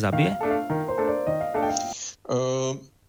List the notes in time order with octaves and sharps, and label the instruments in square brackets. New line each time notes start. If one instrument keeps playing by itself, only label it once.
[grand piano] D#3 [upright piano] F5
[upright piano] F5
[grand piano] A3 D4 A4
[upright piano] F5
[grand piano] D#3 [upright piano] A#4
[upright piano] C5
[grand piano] A3 D4 A4
[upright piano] D5
[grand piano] D#3 [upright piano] D#5
[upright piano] F5
[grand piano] A3 D4 A4 [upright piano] F5
[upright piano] G5
F5